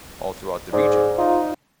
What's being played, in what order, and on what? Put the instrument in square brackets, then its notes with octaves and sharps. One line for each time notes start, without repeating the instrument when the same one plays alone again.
[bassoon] G#2 [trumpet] D5
[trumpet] D#4 [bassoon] F4